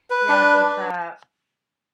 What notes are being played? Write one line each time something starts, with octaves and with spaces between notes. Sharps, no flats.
B4
D4